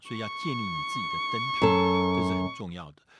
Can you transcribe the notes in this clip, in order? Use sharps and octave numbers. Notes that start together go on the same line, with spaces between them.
C#6
F#2 A4